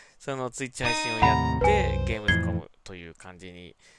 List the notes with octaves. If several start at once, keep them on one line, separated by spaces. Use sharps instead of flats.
D#4 D#6
D#2 A2 C3 F#5 A#5 B5
C2 F#2 B4 C5 G#5
F2 A2 E3 G#6 C7 G7